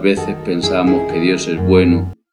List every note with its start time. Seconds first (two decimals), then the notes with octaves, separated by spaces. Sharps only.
0.17 D#3 F#4 A4
0.63 D#3 E4 G#4
0.87 E4 G#4
1.10 D#3
1.57 F#2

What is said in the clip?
veces pensamos que Dios es bueno